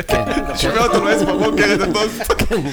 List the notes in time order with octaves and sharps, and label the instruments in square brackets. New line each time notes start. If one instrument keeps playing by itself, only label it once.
[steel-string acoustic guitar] D#5 G#5 [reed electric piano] F5 D6
[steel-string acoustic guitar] C#4
[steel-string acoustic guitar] F4 D5 [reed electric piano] C#6 D6
[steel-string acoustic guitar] D4 [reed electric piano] D#4
[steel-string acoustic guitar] D#2 A#2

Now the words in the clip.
כן. שומע אותו לועס בבוקר את הטוסט.